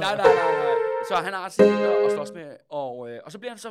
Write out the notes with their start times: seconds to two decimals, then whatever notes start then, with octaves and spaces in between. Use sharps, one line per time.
0.24 A4 A#4 C5
1.59 G#3 C5